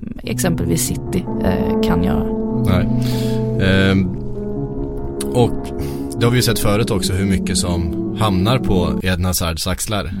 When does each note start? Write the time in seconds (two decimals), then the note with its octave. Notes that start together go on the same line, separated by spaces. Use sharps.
0.24 B2
0.44 C#2
0.65 C#2
0.85 C#2
1.06 C#2
1.27 A3
1.47 A3
1.68 A3
1.88 A3
2.09 C#2
2.30 A3
2.50 B2
2.71 A3
2.91 B2
3.12 A3
3.32 B2
3.53 C#2
3.74 C#2
3.94 C#3
4.15 G#3
4.35 G#3
4.56 C#3
4.77 C#2
4.97 C#2
5.17 G#3
5.38 C#2
5.58 C#2
5.79 C#2
6.00 C#2
6.20 C#3
6.41 G#3
6.62 C#2
6.82 F#3
7.03 F#3
7.23 A3
7.44 F#3
7.65 A2
7.85 A2
8.06 F#3
8.26 A2
8.47 F#3
8.68 A3